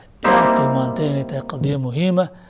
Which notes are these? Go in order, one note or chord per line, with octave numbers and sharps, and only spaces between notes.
G3 A#3 C4 D#4 E4 G4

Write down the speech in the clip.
ee aad tilmaanteen inay tahay qadiyo muhiima